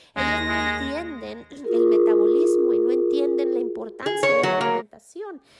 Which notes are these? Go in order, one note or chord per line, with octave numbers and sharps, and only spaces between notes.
D#2 G#3 A#6
G#3
F4 F#4 G#4 A#4
G#4
C#5
F#3
A#3